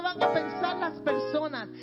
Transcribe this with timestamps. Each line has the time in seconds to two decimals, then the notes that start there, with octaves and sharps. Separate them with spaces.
0.21 A#4 D5 E5 F#5 G#5
1.08 G#4 C5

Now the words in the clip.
van a pensar las personas.